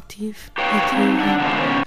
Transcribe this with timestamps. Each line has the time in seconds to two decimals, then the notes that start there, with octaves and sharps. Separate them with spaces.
0.58 G4 B4 C#5 F5 G5
0.92 C4 D#4
1.19 D4 F#5
1.40 D3 D#3 G#3 B3 F4 C5
1.59 B2 C#4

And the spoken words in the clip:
tive, eu tive